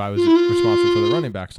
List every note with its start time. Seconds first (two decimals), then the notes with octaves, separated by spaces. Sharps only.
0.16 F4
0.27 E4
0.36 F4